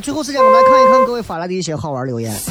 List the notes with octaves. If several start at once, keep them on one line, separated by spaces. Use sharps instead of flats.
C5